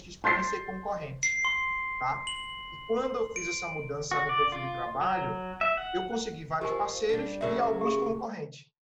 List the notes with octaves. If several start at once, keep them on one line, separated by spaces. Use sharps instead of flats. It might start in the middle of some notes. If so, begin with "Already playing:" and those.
C6 G6 A6 C7
C7
C6
F#7
D7
F#4
D5
F4
F#3
E5
F#5
F3 G4 A#4 G#5
G3 D4
A2 C#3 F#3 A#4 E5
G4 G#4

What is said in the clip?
que escolhem ser concorrentes, tá? E quando eu fiz essa mudança no perfil de trabalho, eu consegui vários parceiros e alguns concorrentes,